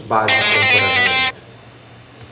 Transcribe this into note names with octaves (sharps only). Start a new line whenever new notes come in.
C4
G#3
D4
C4
B3
C4
B3
C4